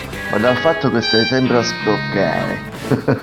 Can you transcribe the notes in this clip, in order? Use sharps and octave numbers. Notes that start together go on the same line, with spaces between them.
C#4
G#4
G5
A#2 E3 F3 D#4
C#2